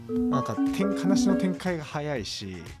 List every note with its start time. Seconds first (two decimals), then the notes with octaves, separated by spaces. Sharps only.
0.09 B3 A4
0.33 D5 A5 C#6
0.57 C#4
0.80 G#4 B4 D5
1.04 B3 C#4
1.29 G#4 B4 D5